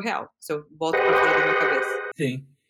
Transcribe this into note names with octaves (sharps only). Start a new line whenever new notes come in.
G4 G#4 B4 C5 D#5 F#5